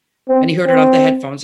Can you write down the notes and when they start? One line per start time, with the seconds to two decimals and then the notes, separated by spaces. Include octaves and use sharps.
0.28 C4
0.66 C4